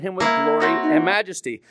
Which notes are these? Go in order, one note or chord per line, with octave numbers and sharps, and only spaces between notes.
A#3 E4
C4 F#4 C#5
D#4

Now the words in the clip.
him with glory and majesty.